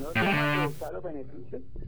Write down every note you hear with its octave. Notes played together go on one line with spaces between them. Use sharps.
A2
F3
G3
D3